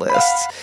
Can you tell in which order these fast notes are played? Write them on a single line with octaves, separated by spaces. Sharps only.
B5 F5 F#5